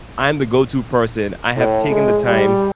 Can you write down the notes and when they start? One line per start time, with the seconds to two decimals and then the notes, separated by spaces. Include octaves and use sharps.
1.57 A2
1.90 G#3
2.27 G3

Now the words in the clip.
I'm the go-to person. I have taken the time,